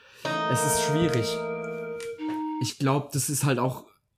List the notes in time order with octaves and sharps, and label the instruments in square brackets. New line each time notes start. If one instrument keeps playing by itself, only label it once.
[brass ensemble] E3 A3 A#3 [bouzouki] D#4
[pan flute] A#4
D#4